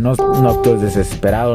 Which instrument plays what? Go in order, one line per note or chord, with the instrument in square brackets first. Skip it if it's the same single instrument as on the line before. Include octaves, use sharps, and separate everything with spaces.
[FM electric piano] G4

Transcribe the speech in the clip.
no, no actúes desesperado,